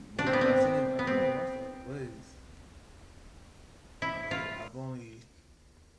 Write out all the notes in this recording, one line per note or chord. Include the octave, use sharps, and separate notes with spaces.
D4
C4
B3
C4
B3
C4
E4
F4